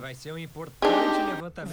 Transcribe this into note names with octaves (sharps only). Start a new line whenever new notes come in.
C4 D4 D#4 G4 G#4